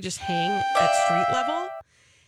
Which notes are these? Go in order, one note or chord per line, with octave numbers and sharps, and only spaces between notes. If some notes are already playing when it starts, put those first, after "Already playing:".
G5
D5 E5 F5